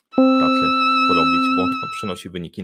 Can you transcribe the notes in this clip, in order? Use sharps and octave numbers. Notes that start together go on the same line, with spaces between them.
C4 E6